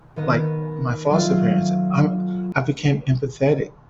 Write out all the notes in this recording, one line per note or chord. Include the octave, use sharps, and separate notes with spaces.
D#3 B3 D#5
F#3 A3 F4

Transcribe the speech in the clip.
Like my foster parents, I'm, I became empathetic